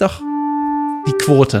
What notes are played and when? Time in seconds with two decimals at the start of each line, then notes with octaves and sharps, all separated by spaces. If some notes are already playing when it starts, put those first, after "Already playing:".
0.19 D4
1.03 G4